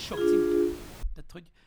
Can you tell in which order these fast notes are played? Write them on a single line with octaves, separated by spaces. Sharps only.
G#4 F4 D4